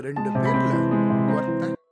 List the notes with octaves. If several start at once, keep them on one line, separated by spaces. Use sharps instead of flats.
G#3 A5
C3
B5
C4
E3
G#3
C3
C4 A#5
E3